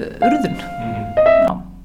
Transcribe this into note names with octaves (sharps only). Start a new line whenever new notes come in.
F5
D#5
E5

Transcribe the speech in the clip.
urðun mm. Já